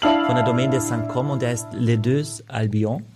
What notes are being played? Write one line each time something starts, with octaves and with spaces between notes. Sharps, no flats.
D4 E4 F5 F#7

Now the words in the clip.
von der Domaine de Saint-Com und der heißt Les Deux Albion.